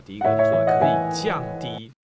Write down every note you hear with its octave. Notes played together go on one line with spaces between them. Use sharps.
F#5
A2 C#5 E5
C#5 E5
E3 C#5 E5
D#5 F#5
E3 E5 G#5